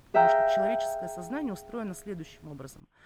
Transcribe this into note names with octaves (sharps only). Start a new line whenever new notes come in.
G#4 E5 F5 G5 A#5